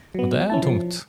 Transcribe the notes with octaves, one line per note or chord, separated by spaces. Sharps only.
F#3 B3
C#4 E4 A5
F3